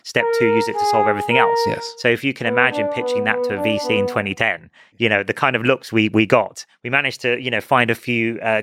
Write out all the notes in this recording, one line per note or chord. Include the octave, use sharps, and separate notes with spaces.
A#4
G#4
A#4
B3
D4
B3
B3
D4
B3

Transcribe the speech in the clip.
Step two, use it to solve everything else. Yes. So if you can imagine pitching that to a VC in 2010, you know, the kind of looks we we got, we managed to you know find a few uh,